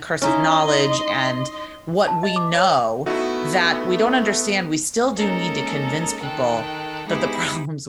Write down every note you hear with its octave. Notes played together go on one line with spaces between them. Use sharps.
C#4 D#4 E4 D#5 C6
A5
D#5
D6
C#5
A3 B3 D#4 E4 F#4
G#3 A#3 C#4 D#4 A4 A#4
D#3 A4 G5 F#6
G#3 B3 D#4 E4 G4 G#4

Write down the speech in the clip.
curse of knowledge and what we know that we don't understand. We still do need to convince people that the problems